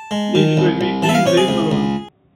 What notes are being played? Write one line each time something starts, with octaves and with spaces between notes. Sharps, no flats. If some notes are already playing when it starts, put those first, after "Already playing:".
Already playing: A5
G#3
D#3
C2
C2
E3 A5
E5
F5
C3 C#5
G#4
C#2
C#2